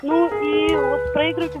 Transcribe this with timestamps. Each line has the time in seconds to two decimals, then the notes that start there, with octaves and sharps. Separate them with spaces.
0.11 A#4
0.31 G#4
0.53 G#4
0.73 B4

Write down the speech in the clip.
Ну и вот проигрыватель